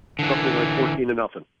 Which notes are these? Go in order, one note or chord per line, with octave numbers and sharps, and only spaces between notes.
D3 E3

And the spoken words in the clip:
something like fourteen to nothing.